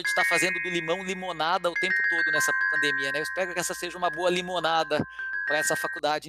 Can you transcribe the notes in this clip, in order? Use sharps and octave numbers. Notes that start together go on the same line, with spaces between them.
C6 G6 G#6 C7
A#6 C#7
C7 D#7
G#6 C7
G6 A#6
G#6
G6
C6 G6
G6
G#6
G6 A#6
G#6
C6 G6
G6
G#6
G6 A#6
G6